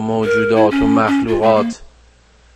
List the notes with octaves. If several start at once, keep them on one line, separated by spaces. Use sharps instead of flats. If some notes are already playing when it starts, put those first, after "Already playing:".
A#4
E4
C#4
C#4
F4
A3
A#3